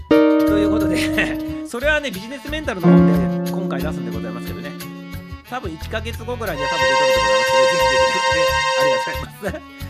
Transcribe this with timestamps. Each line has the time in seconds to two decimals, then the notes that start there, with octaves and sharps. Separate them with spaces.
0.11 D#4 A#4 D5 D#5
2.83 F3 C#4
6.52 C5 A#5